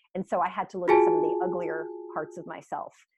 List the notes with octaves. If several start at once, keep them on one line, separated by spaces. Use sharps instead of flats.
F4 F#4 G#4 G#5 A5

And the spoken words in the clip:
and so i had to look at some of the uglier parts of myself